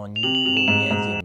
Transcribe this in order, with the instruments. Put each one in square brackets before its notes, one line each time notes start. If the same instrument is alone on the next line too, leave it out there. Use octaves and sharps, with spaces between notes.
[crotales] F7
[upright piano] C3 [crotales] F#7
[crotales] F#7
[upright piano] C3 [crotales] F7
[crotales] E7
[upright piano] G#2 [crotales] E7
[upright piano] G#2